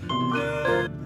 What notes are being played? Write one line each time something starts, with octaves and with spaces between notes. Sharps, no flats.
C2 B2 C6 G7
A#4 D6 F#6 D#7
F4 A#4 C5 G#6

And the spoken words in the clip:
Te